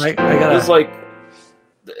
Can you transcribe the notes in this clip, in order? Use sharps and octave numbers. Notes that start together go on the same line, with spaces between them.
A2 F3 B3 C5 G5